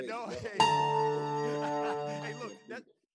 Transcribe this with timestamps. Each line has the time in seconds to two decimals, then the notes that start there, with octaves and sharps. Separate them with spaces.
0.60 D3 A3 A5 A#5